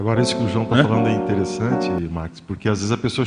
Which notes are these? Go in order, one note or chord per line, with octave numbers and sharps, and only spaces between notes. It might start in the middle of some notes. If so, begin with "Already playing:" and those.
F#3 A3 C4
F#3 A#3 D4 F#4
F#3 A#3 D4 F#4